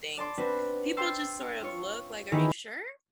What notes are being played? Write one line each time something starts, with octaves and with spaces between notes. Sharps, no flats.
D5 A5 C6 D6
C4 D4 F#4 B4
G5 C6 E6 A6 C7
F4 C#5 C#6
D#3 E3 B3 E4 G4 G#4